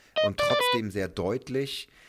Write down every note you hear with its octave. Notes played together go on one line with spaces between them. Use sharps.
D#5
D5
D5
B4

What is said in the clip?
und trotzdem sehr deutlich,